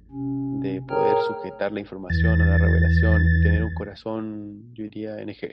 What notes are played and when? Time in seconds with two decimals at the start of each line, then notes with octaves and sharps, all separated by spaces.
0.11 C3 C#4
0.90 G#4 A#4 C#5 G5 A#5 F6
2.10 E2 E3 A6